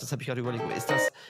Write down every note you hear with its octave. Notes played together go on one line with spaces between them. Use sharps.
D3 D#3
E4 G4 A4
A#4 C#5 G5
D#4 C5 D5 A#6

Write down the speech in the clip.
das habe ich gerade überlegt. Ist das